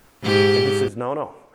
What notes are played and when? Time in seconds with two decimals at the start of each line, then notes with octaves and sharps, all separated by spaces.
0.23 G#2 G4